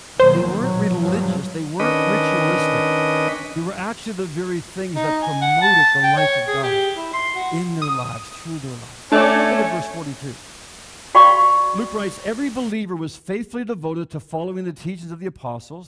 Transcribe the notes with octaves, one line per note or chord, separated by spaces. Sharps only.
D#2 B2 F#3 C5
A#1 B2 F#3
G2 F3 F#3
D#3 C#4 D4 B4 D#5
D#4
G#5
F#5
A5
G5
C#5
G#4
G4
E4
C6
F#4
D#6
A3 C#4 D4 C#5 D5
F#4 D5 F5 G5 B5 C#6